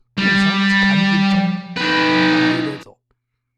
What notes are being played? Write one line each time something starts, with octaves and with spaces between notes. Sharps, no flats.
G3
D#4 B4